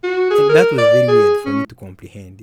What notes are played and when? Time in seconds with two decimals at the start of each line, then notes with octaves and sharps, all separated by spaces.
0.04 F#4
0.31 G#4
0.49 A#4
0.78 D5
1.08 G#4
1.46 C#4